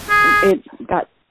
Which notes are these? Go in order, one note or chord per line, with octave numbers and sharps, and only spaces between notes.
G#4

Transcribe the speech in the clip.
it got